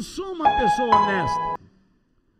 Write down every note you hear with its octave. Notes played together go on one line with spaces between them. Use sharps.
G#5
B5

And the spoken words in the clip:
sou uma pessoa honesta.